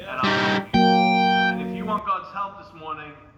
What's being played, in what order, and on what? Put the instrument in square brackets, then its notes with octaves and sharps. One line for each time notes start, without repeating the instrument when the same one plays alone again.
[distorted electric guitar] G3 D#4
[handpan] F#3 A#3 [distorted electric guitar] G5